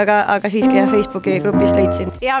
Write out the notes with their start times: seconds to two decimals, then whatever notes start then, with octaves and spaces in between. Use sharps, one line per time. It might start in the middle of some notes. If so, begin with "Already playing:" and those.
0.62 C4
0.88 E6
1.26 D3
1.53 F2
1.86 E6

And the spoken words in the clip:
aga, aga siiski jah, Facebooki grupist leidsin. ja